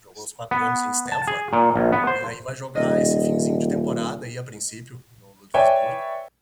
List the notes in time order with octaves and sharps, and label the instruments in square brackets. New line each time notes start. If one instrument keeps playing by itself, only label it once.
[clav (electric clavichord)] B3
A5
G#4
A#2
A#1
B3
C5
[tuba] D#1 [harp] D#5
[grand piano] B4 C#5 D5 E5 G5 G#5